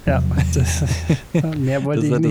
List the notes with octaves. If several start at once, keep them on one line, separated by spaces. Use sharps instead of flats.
E2 C3 F3 F#3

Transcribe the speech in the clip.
Ja, das, mehr wollte das, ich nicht.